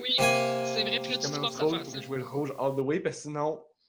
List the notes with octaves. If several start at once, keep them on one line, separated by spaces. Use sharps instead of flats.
C3 A#3 G#5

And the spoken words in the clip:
Oui, c'est vrai, si puis je commence rouge, faire faut que je joue le rouge all the way parce que sinon